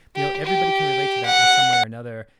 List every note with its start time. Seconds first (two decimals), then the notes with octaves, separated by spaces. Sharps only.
0.15 G4
0.45 G4
1.26 F#5